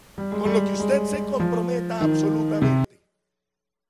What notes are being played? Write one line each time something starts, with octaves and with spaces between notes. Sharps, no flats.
G3
G#3
G3
G#3
F3
D#3
C3